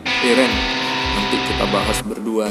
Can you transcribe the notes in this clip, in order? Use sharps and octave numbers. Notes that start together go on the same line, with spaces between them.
C3 B3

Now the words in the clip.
Eren, nanti kita bahas berdua